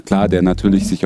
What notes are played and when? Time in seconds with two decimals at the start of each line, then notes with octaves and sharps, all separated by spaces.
0.11 G3
0.21 F2 E3 F#3
0.44 F1
0.65 F1 G3 A3
0.81 A3